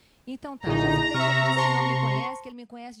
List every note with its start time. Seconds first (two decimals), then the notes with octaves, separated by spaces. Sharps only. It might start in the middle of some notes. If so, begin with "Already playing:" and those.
0.67 B1 A#2 D3 D#4 E4 G#4 A#5
1.14 C3 E5 C#6 F6
1.57 C5 A5 C6 C#6